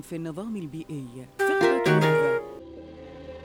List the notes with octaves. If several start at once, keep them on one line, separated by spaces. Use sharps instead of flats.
G4
F4 A#4 E5
D#3 F#4 G4 C#5
G#4 A#4 C#5 D5